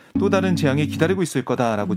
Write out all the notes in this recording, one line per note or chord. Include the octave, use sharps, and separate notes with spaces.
G2 A3 C#4